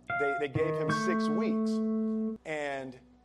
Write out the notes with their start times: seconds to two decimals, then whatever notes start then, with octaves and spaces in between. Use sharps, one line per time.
0.10 F5
0.55 D#3
0.89 A3 C#6 G6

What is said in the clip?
they, they gave him six weeks. And